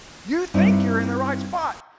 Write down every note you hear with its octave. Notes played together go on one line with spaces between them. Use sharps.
G2 C4 D#4 E4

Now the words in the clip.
You think you're in the right spot,